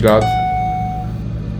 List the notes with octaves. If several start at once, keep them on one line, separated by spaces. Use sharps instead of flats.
F#5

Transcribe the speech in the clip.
lat